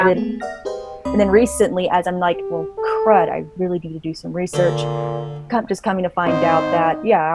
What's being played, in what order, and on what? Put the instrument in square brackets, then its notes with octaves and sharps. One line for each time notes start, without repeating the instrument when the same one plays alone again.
[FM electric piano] G#3 A3 B3 G#4
A#4 D5 E5 F#5 F6 A#6
G4 G#4 B4 C5 D#5 G5
C#2 C4 D5 B5 D#6
[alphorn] G4
A4
[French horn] A#2 [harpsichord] D3
[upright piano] G#1 [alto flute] D#4 [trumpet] C5 [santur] D#5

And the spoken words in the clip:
And then, and then recently, as I'm like, well, crud, I really need to do some research. Come, just coming to find out that, yeah,